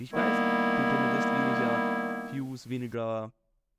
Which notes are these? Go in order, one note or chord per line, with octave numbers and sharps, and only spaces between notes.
D#3 G3 A#3 B3 E4